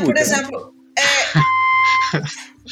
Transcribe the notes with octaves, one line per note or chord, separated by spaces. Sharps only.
C6